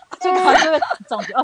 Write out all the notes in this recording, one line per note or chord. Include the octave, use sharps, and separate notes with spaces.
F#4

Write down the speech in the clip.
最 好就是总结哦。